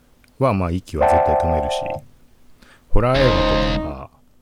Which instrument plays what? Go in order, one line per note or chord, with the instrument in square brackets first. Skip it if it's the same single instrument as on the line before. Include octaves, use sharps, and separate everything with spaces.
[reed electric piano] C5 D5 E5 F#5 G5 A5
[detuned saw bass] E1 [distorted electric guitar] C#2 [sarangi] D#4 [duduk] C5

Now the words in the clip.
はまあ息は絶対止めるし、ホラー映画とかは、